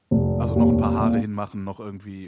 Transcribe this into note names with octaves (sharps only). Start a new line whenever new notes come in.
F1
D#2
A#2